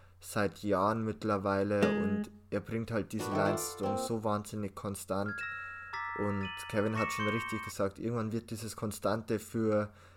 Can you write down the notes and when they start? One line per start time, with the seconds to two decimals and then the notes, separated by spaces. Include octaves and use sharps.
1.83 G#3
3.19 D4 F#4 A#4 B4
3.31 D#3 E4 A4
3.45 F4 D5 F#5
3.83 A#3 C4
5.26 F6 G#6
5.39 E6 A#6 E7
5.93 A#5 D6 E6 A6 B6
6.41 A6 D#7 F#7
6.95 C#6 D6 A#6 C#7 E7
7.19 C6 G6 C#7 G7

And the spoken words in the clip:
seit Jahren mittlerweile und er bringt halt diese Leistung so wahnsinnig konstant und Kevin hat schon richtig gesagt, irgendwann wird dieses Konstante für